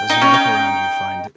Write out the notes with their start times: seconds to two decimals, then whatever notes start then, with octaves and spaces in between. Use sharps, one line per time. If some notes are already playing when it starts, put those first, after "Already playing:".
Already playing: G5
0.10 D#4
0.21 C#4
0.34 D#4